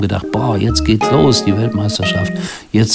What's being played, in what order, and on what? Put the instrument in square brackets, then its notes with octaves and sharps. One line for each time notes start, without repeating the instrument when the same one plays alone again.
[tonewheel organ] D#4 G4
D2 D#4 E6
[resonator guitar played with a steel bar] F#3 G#4 G#5 [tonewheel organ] A3 D#5
[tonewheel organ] F3 G3 [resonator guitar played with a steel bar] D#5